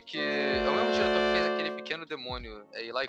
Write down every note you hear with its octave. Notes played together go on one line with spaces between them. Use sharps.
A3 F#4 C5 D5